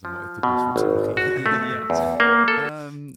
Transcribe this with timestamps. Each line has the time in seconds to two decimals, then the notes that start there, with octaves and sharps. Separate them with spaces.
0.05 F3
0.43 B2
0.76 G#1
1.17 F#4
1.46 A3
1.90 E2
2.20 A#3
2.48 A4